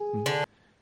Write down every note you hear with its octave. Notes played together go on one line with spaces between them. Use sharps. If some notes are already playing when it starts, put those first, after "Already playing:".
Already playing: G#4
D3